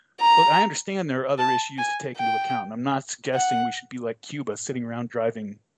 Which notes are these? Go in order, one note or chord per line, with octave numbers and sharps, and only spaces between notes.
A#5
A5
G#5
G5
F#5